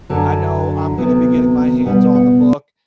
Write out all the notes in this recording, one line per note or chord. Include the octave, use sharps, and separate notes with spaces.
F#2 D3 F#3
D2 C3 F#3 B3
B2 G3 B3 F#5
F#5